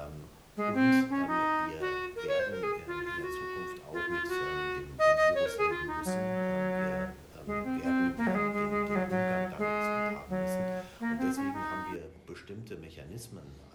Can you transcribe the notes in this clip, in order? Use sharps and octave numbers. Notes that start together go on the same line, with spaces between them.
G#3
C4
C#4
D#4
F#4
A#4
C#5
C5
A#4
G#4
F4
F4
F#4
F4
F4
F#4
D#5
D#5
C#5
A#4
G#4
F4
D#4
F#3
G#3
C4
C4
A#3
F#3
G#3
G#3
G#3
G#3
F#3
F#3
G#3
F#3
A#3
C4
C#4
D#4